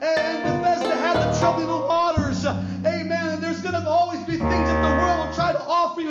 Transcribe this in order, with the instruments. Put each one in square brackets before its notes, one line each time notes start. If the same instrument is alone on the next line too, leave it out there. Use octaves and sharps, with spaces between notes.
[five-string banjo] A#3 [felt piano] A6
[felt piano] B3 F4
[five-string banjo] C4 A4
[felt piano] D#1 D#5 [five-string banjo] B4 F5
[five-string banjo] C4 [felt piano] A#5 C#6
[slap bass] G2 F#3 B3 C#4
[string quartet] D#2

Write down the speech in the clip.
And Bethesda had the troubling of the waters. Amen. And there's going to always be things that the world will try to offer you